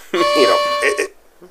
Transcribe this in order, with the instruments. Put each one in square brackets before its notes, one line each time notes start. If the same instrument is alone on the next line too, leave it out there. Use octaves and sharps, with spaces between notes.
[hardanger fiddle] D5 C#6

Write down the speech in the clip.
you know, it,